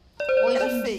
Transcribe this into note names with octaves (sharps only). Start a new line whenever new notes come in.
D5
C5
D5
C5
D5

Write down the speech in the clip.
Hoje Era em feio.